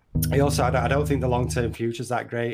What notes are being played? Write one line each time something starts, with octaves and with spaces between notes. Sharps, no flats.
D#2 G#2 D#3 B3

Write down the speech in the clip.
he also, I don't, I don't think the long term future is that great.